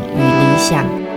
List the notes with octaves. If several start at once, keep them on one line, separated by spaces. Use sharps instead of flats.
E4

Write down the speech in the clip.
与理想，